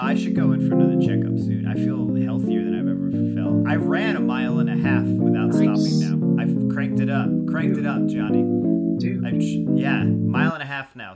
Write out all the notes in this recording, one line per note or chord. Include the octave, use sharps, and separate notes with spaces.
F#3 A3 C4
C3 E3 G#3 C4
C#3 E3 G3 C4 F4
A#2 F#3 A#3 C#4 E4
A2 F#3 A3 C4
B2 G3 A#3 D#4
A#2 G3 C4
F#3 A3 D4 F4
C#3 F#3 A#3 C#4
A2 F3 A#3 D4
A2 F3 A3 D4
E3 G#3 C#4 F4
F#3 A#3 D4
D3 F3 A#3
A2 F#3 B3 D#4
A#2 F3 A#3 D4 F4
D#3 G#3 B3 D#4
D#3 G3 A#3
C#3 F3 A#3 C#4
B2 G#3 C4
B2 G#3 C4
E3 G3 B3 D#4
C#3 F#3 A3 D4
D#3 G#3 B3 D#4
A2 F#3 B3 D4 F4
F3 A3 C#4 E4
A#2 F#3 B3
E3 A3 D4
D3 G3 B3 D#4
A2 F3 A3 D4
D#3 G3 B3